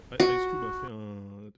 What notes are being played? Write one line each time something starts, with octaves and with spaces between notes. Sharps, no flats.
F#4